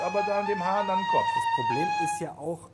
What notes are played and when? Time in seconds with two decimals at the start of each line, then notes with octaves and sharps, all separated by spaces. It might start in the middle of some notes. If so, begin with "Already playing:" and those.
Already playing: G#5
0.46 A5
0.77 A#5
1.70 G#5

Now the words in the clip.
aber dann dem Hahn an den Kopf. Das Problem ist ja auch,